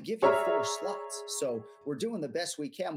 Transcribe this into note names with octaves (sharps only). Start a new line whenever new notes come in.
G#4 C#5 D5 E5 A#5 F6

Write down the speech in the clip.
give you four slots. So we're doing the best we can.